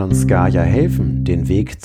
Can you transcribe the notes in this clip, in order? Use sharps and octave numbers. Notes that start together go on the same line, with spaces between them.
C2 C3